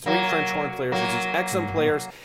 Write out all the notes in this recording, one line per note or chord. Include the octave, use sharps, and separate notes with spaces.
F#3 A#3
F#3 A#3